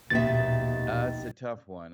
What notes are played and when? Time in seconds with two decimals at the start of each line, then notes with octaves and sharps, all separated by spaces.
0.10 A#1 D#2 B2 D#3 E5 A6